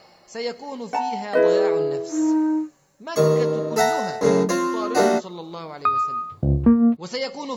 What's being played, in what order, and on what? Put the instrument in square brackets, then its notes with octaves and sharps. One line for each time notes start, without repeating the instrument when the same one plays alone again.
[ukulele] F#5 A5 A#5
[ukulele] E4 B4 D#5 [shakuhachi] G#4
[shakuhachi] D#4
[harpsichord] A1 D#3 C#6
A4 E5 F#5 A#5
F#2 A2 C#3
C4 F4 C#5
G3 A3 A#3 D4 F#4
[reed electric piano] D#6
C#2
A#3